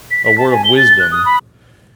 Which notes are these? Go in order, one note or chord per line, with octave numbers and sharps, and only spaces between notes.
B6
B6
A5
G#5
G7
A6
F#6
D#6
B5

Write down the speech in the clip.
a word of wisdom.